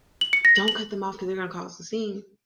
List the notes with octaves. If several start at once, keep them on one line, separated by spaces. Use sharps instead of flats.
F#7
C#7
A#6
F#7
F#7